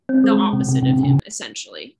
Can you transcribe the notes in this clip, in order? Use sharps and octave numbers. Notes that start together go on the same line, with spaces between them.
C4
G#3
C3
C3
C3
C3
C#3